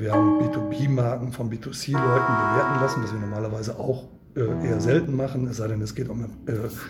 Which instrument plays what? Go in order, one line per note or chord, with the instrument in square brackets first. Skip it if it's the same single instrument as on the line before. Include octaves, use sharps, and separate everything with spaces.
[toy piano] D#4 D5 G#5 C#6
[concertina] E4 F#4 A#4
[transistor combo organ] E2